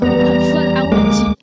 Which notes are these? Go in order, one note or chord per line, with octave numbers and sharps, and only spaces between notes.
E2 G3 B3 A#5
D2 G#3 A#3 D6